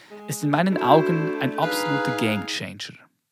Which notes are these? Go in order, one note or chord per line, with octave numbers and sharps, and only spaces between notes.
G#3
A3 D4 E4 F#4 C5
D#4 G#4 B4 F5